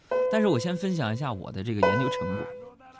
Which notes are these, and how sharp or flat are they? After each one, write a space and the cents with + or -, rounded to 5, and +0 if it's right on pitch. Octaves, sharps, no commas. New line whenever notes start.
B4 +45
B4 +20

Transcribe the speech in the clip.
但是我先分享一下我的这个研究成果。